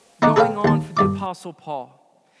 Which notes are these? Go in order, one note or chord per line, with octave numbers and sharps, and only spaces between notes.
B3 D#4 D5 F#5
G#4 A4 B4 C#5 F5 G5
D#2 A5
G2 D5 D6